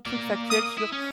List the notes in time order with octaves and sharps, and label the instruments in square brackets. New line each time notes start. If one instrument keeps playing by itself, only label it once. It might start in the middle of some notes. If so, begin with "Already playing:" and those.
[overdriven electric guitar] A#3 D5
[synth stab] D#6
[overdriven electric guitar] E4
C#4